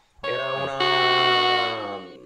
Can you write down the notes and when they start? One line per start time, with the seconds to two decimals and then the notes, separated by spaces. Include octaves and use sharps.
0.24 C#5
0.81 F#4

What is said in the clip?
Era una